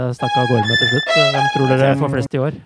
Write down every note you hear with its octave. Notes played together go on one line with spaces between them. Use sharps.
G#5
A6
E5
G#5
C#3